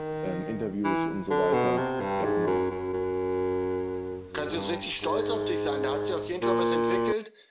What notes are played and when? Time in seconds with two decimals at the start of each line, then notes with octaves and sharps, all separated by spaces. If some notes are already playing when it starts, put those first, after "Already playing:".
Already playing: D#3
0.84 E3
1.30 D3
1.53 B2
1.77 C3
2.00 G2
2.24 G#2
2.47 F#2
2.70 F#2
2.93 F#2
4.33 F#2
4.50 G#2
4.56 G2
5.02 G#2
6.42 A#2